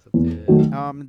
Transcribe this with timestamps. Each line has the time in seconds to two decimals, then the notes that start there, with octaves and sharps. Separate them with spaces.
0.14 E2
0.48 D#3 F#3 A3